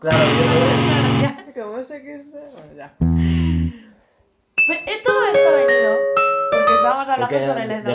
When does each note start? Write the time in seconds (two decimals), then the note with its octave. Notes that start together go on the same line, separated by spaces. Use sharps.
0.12 A#2 C#3
3.01 E2
4.58 E7
5.08 G#4
5.34 C#5
5.68 A#6
6.17 E6
6.52 D5
6.67 D#6